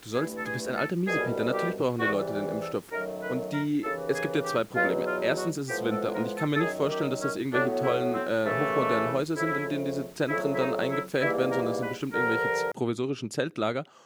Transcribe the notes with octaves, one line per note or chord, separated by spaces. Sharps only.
G2 E3 A3 G#4
A4
G#4
A4
C2 B2 G3 G#4
G4
E2 C3 E3 G3 F#4
A4
F#2 D#3 F#3 A3 A#4
B4
A#4
D#2 C#3 E3 A4
G#4
G4
E2 B2 F#3 F4
F4
F#4
A2 F3 G#3 B3 G4
A4
A#4
A4
A4
F#2 D#3 F#3 G#4
G4
C#4
A2 F#3 B3 D4
E4
C4
D#2 C#3 E3 A3
D#4
E4
F2 C#3 F3 A3 E4
F2 C#3 F#3 A3 E4
E4
D#4
E4
G#2 E3 G3 A#3 E4
A#4
B4
G2 D3 F3 A#4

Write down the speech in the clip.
Du sollst, du bist ein alter Miesepeter. Natürlich brauchen die Leute den Impfstoff. Und die, es gibt ja zwei Probleme. Erstens ist es Winter und ich kann mir nicht vorstellen, dass das irgendwelche tollen, äh, hochmodernen Häuser sind, in denen diese Zentren dann eingepfercht werden, sondern es sind bestimmt irgendwelche provisorischen Zeltlager.